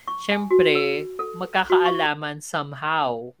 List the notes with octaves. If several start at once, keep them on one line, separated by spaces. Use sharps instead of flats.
C#6
G#5
F#4
B4
A4
F#4
C#6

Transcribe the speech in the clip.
syempre, magkakaalaman somehow.